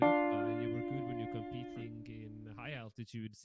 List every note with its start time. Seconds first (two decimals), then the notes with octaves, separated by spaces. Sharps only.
0.02 D4 F4